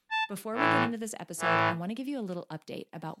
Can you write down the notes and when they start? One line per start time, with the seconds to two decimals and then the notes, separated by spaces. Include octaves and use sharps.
0.11 A5
0.54 A2 E3
1.40 A2 E3